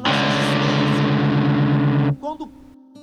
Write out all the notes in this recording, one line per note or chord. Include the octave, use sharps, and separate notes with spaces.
C#2 D3